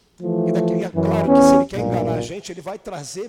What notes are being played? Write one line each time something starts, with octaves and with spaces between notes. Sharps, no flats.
E3 F3 A3
F#2 E3
E2 B3 C#4
B1 G2 A#2